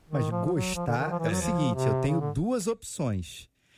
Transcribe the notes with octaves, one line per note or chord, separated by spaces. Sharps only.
D#3
F3
F3
F#3
F3
D3
D#3
F3
E3
F#3
F3
C3
C#3
D3